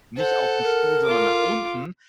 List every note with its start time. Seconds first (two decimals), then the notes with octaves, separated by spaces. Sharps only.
0.17 A4 C5 F#5
0.64 A#4
1.05 F4 D6